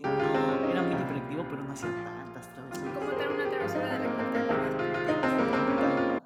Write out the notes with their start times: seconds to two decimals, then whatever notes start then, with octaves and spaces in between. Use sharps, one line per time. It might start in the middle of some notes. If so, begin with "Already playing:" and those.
0.04 C#2 C#3 G#3 G4
0.20 F4
0.34 C4
0.49 C#4
0.63 D#4
0.79 F4
0.93 C2 A#2 G3
1.83 A#1 A#2 F3 F4
2.71 F2 D#3 G3 F4
2.86 G4
3.02 G#4
3.12 C5
3.16 A#4
3.30 G#4
3.45 G4
3.60 G#1 G2 F3 G#3 F4
3.75 D#4
3.91 C4
4.05 A#3
4.19 C4
4.35 A#3
4.49 C2 C3 D#3 G#3 C4
4.79 F4
4.94 F4
5.08 D#4
5.23 C4
5.38 C#2 C#3 G3 A#3
5.53 C4
5.68 C#4
5.78 F4
5.83 D#4
5.97 F4